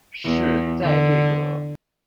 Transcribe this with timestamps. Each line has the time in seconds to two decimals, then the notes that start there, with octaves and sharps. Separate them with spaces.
0.24 E2
0.83 D3